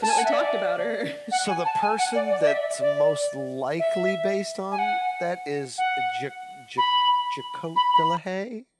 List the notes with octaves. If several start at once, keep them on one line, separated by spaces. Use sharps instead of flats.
A5
G#5
F#5
E5
D5
F#5
G#5
A5
G#5
F#5
D5
D5
D5
E5
D5
E5
G#5
F#5
F#5
B5
B5
B5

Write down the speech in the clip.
definitely talked about her. So the person that's most likely based on that is J- J- Jacquotte de la Haye.